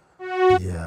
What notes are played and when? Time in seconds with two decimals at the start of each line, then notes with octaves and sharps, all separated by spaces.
0.19 F#4